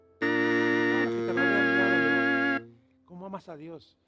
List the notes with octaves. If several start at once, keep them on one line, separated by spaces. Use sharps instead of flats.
A#2 D4 A#5
C#4 F5 G#5